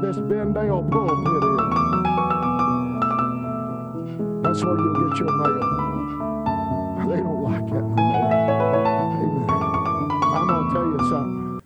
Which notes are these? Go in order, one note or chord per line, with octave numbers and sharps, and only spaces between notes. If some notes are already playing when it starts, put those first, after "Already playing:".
Already playing: C#3 E6
G#3
D2
D2
C#3 C#6
C#6
F#3
D6
A3 D6
E6
E2 C#6
D6
F#3 E6
G#5
B3 C#6
E6
B2 D6
D6
B2
A3
E6
D6
B2 E6
A3
B2
E3
G#3
G#2 E6
D6
G#2
D6
C#3 D6
E6
G#3
D6
B3 E6
D6
D2
B5
D3
A3
F#2 A5
F#2
F#3
A3
A2
A2
E3 G#5
F#5
A3
E5
A2 C#5
B4
A2 C#5
A5
E3
G#3
F#2 C#6
D6
F#2 C#6
D6
D3
B5
A3 C#6
D6
E2 E6
E2
B2 D6
F#3